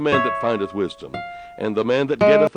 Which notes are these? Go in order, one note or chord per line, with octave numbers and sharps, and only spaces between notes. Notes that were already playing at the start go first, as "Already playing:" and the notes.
C#5 E5
F5
G#3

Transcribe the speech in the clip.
man that findeth wisdom, and the man that getteth